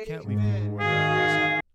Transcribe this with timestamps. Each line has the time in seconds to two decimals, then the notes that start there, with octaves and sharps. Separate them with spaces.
0.24 G#2
0.80 D#3 F#4 G#4 F5